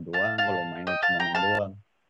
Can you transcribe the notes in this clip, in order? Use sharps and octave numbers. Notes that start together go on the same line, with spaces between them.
F5 A5
F5 A5
D#5 G5
F5 A5
G5 A#5
F5 A5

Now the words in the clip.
doang kalau mainnya cuma main doang